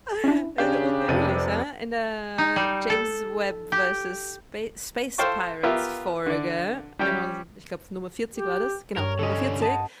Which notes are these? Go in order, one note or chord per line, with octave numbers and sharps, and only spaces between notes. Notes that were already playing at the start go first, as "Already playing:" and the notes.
C#4 D4 E4
C#3 D4 G4 F5 G6
F1 C3 D#7
D#4
G3
A4
G4
A4 C5 F5 G5 A5 C#6
B3 F4 G4 A#4 E5 F5
D3 D5
G3 C#4 G4 G5
G4
G2 A#4 C#5
D3 C#4 A4 D#5
D#5 F#5 A5